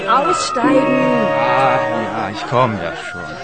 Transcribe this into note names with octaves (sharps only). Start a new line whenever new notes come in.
D#6 E6
D3 D#3 C#5 D#5 A#5